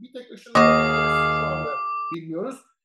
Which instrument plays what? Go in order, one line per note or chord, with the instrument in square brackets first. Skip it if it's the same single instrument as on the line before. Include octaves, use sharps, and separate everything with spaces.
[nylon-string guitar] D#2 [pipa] F#4 D#5 [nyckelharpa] G#4 F5 [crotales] D6